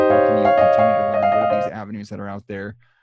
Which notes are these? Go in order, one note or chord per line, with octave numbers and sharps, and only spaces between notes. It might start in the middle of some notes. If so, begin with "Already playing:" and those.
Already playing: D#4 G4 C5 D#5
C#5 F5
C#5 F5
D#5
C#5 F5
C#5 F5
D#5
F5
D#5
F5
C5 D#5